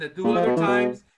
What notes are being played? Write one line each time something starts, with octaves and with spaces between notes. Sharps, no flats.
A#2
F3
B2
E3
B2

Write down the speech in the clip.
the two other times